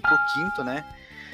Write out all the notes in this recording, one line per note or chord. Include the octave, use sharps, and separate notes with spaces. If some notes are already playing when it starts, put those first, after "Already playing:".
G#5 F6